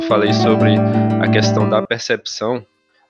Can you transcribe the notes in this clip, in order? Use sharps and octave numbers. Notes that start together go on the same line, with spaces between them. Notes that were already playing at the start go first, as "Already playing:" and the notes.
Already playing: E4
G3
A2 G4
G3 F#4
E4
A2 D4
G3
A2
G3
A2
G3
G3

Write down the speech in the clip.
falei sobre a questão da percepção.